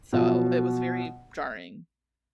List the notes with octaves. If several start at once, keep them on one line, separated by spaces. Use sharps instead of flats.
B2 F3 F#3